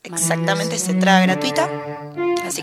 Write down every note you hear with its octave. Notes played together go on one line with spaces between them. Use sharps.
E3
F#3
D3
F4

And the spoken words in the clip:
Exactamente, es entrada gratuita. Así